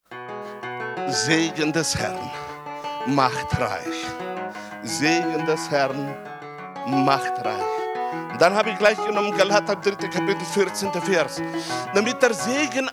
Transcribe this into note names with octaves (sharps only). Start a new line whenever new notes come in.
B2
G#3
B2
B2
A3
F#3
A3
G#2
F#3
C#4
C#4
F#3
D4
D3
D3
D4
D4
A3
A3
D4
B3
B3
E4
B3
F#3
G#2
G#2
G#2
E3
B3
E4
E3
E2
C#4
G#3
E2
D3
D3
F#2
C#4
F#4
B3
B3
F#4
A4
F#4
B3
E3
F#2
F#2
F#2
F#2
G#4
G#4
E3
E3
A2
A2
E3
E3
D4
D4
G#2
D4
E3
C#4
E3
E4
B2
B2
C#4
C#4
B2
B2